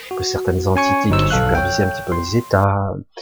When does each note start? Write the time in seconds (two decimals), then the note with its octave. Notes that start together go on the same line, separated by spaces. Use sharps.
0.11 F#4
0.76 C#4 G#5 C#6 C#7
1.10 G1 F#3 D#4 C5 E6
1.30 B1 A4 F5 F#6
1.55 C#5 G5
2.12 C6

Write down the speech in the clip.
que certaines entités qui supervisaient un petit peu les États,